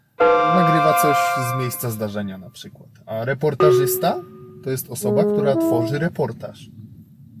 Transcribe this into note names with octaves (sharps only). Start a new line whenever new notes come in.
D#4 B4 C5 F5 D6
F#4
G#3
E4